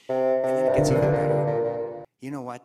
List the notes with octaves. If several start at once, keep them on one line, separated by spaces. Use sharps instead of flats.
C3
C3
G2
A#2 D3
G2 C3
D3
A#2
G2
A#2
A#2